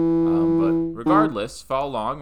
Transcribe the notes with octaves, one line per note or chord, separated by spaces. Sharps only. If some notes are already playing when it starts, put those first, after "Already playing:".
Already playing: E3
D#3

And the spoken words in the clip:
Um, but regardless, follow along.